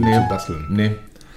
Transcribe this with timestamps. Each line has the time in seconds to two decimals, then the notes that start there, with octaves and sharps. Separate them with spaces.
0.03 A5
0.12 F#5
0.21 G#5
0.31 E6